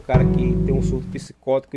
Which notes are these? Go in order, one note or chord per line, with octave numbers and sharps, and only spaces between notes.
G#1 C#3 E3 F#3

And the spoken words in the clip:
cara que tem um surto psicótico